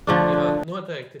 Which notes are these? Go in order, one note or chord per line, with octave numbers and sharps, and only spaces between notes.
D3 F3 A3 D4